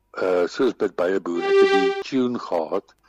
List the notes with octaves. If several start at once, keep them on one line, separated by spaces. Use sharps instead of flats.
G4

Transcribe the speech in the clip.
Uh soos by baie boere, ek het die tune gehad.